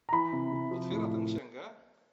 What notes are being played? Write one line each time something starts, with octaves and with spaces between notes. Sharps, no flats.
A#5
E3 B5
C3
C3
F3
A2
A2